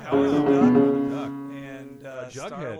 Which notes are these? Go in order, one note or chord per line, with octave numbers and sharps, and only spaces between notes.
C#3
D3
C#3
B2
C#3